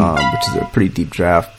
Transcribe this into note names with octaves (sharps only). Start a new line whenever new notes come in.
F5 B5